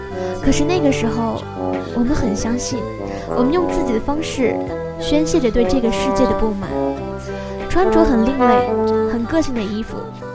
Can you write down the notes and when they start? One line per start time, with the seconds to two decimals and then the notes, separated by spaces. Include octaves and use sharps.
0.13 F#3
0.42 D3
1.56 F#2
1.84 E2
2.13 F#2
2.41 G2
2.70 A2
2.98 G2
3.27 E2
3.55 F#2
4.12 E2
4.40 F#2
4.69 E3
4.97 E3
5.55 F#3
5.83 G3
6.69 C#3
6.97 G3
7.25 G3
7.83 A3
8.11 G3
8.39 B3
8.68 A3